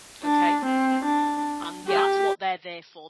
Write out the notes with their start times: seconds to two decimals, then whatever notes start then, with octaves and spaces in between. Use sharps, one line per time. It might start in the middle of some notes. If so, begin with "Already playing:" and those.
0.24 D4
0.65 C4
1.05 D4
1.87 G4